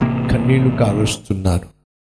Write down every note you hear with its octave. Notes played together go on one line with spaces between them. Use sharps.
A1 C3 A#3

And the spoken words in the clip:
కన్నీళ్ళు కారుస్తున్నారు.